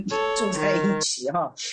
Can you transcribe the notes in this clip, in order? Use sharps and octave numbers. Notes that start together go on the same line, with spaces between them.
A4 C#5
D#3